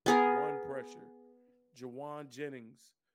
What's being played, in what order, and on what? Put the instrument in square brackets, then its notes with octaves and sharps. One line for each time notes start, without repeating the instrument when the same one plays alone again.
[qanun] B3 G#4 A#4